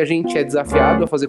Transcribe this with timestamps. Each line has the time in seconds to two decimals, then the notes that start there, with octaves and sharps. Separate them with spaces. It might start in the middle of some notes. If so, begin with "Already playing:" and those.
0.24 B3 F4
0.72 D2 C#4 F4 G#4 A#4 B4 D5 F#5